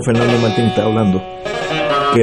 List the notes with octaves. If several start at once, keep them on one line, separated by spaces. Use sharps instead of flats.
F#3
G#3
F#3
G#3
A#3
F#3
D#3
A#2
C#3
C#3